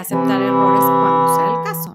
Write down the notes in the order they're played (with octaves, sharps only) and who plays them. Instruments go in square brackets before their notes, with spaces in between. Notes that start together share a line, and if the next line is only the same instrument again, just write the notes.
[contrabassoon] C3 [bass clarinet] E3